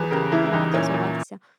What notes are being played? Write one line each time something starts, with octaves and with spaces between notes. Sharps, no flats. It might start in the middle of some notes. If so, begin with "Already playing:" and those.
Already playing: E2 G#4 B4
C#3 G4 A#4
E3 E4 G#4
E4
E2 D#4 G4
A#2 C#4 E4
A#2